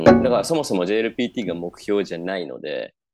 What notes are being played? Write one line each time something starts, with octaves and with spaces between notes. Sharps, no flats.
A#1 C#4 F#4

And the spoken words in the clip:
ん。だからそもそも JLPT が目標じゃないので、